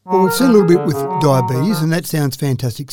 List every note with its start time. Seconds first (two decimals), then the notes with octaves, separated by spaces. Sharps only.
0.08 F#3
0.26 A#4
0.38 F3
0.53 G#4
0.71 D3
0.93 C#3
1.07 F#3
1.29 F#3
1.53 D#3
1.69 F3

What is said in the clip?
Well, we've seen a little bit with diabetes, and that sounds fantastic.